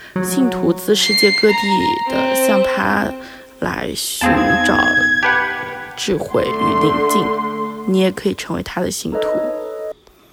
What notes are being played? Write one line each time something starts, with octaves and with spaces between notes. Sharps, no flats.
F#3
C7
A#5
C4
E2 B3 C4 G#4 F5 A5
D#4 G#6
G4 B4 F#5 A5
D3 A3 C6
D#4 A4 B4 C#5 D#5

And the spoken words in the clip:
信徒自世界各地的向他。来寻找智慧与宁静，你也可以成为他的信徒。